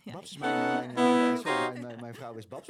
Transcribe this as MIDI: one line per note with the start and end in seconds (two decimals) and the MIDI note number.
0.43 0.78 59
0.43 0.78 61
0.43 0.78 63
0.43 0.78 69
0.43 0.78 78
0.97 1.36 59
0.97 1.36 64
1.46 1.66 63
1.46 1.66 66
1.46 1.66 67
1.46 1.66 72
1.46 1.66 73
1.46 1.66 77